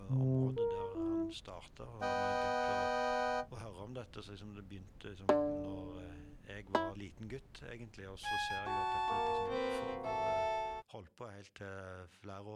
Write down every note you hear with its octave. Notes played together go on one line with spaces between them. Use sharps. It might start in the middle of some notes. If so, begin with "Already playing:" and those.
C3
A#4
E4
B3 D#5 F#5 G5
D3
E4
G#5
F#4 A5
A#3 C#6
C4 B4
A4 E5 A5